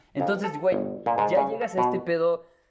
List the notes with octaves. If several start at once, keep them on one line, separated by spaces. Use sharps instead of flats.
F2
A4
G1
A#2
G#2
C#3
A4
B2